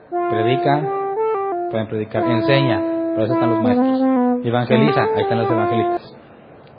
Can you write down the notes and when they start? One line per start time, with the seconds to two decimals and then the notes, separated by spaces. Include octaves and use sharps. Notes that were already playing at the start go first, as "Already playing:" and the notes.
0.11 F4
0.81 G4
1.16 A4
1.34 G4
1.52 F4
2.16 F4
2.23 E4
2.41 E4
3.29 E4
3.64 B3
3.75 B3
3.82 C4
3.99 C4
4.16 B3
4.69 A3
4.88 G4
5.05 A4
5.22 G4
5.40 G4
5.50 E4
5.58 F4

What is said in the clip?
Predica, pueden predicar. Enseña, por eso están los maestros. Evangeliza, ahí están los evangelistas.